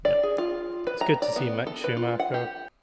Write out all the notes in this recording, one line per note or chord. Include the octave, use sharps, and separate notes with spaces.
D5
G#4
F4
B4
A#5
D5
B3
A4
B4
F4
F#5
G4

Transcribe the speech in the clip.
Yeah. It's good to see Mick Schumacher